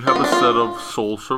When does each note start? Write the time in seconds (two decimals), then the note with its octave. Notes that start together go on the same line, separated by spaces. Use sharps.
0.07 F4
0.16 B3
0.24 D4
0.32 F4